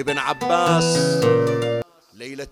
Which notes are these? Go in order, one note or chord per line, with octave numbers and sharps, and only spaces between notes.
A5
B3
E3
C#3
A#2
D5
F5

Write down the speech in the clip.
ابن عباس ليلة